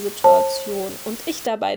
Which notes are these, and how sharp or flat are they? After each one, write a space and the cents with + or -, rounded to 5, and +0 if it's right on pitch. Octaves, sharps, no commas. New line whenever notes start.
C5 +45 A5 +5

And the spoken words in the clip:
Situation und ich dabei